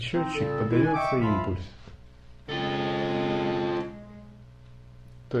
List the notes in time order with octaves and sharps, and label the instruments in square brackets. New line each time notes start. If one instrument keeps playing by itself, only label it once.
[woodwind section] C4 D#4
A#2 C#3 C4 A4
E3 G#3 E4
D4 G#5
D#5 E5 G5 C#6 D6
C#2 F3 F4 E5 F5 B5
[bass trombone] C#3 [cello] G#3 [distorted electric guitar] F4 A4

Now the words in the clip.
счетчик подается импульс. То